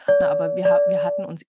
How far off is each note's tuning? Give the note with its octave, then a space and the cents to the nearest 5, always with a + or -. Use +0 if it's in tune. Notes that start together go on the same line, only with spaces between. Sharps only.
D5 -45
D5 -20